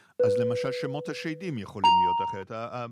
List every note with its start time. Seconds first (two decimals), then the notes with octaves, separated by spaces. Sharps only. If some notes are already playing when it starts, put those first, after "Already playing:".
0.20 B4
1.84 A#5 F7